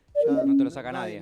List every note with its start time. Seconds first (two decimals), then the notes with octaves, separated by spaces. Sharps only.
0.15 D5
0.22 A#4
0.29 C#4
0.36 D#5
0.43 C#4